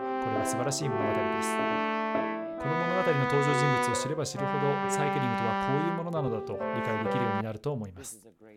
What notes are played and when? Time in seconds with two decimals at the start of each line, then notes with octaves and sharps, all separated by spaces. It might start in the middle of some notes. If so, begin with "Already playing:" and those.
Already playing: C4 G4
0.36 E4
0.81 A3 G4
0.90 F#4
1.00 E4
1.09 F#4
1.59 E4
1.70 D4
2.15 E4
2.59 B3
3.49 F#4
3.93 C5
4.37 G3 D5
4.83 G4
6.16 G4
6.53 D5
6.60 A3 C5
7.05 G3 B4